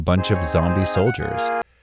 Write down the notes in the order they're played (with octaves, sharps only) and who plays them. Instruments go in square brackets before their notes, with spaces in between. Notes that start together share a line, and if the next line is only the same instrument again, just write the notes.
[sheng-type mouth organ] C4 D#4 G#4 C5
C#5
C5
D#5
F5
F#5
A#3 F4 G#4 F#5
F5